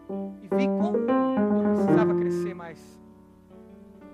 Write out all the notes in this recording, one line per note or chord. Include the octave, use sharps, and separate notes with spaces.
G3
G3
G#3
A#3
C4
G#3
G#3
G#3
G3
D#3
F3